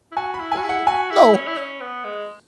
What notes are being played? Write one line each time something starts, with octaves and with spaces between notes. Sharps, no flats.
E4
F#4 G#5
B5
E4
G#5
F#4
E4
F#5
F#4 G#5
E4
B5
C#4
E4
C#4
B3
G#3